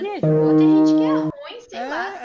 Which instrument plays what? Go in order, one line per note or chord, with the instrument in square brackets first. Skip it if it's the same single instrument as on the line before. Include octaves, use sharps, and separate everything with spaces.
[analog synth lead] D#3